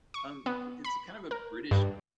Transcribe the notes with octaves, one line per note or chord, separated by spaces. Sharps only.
C#6
B3
B5
A#4
G2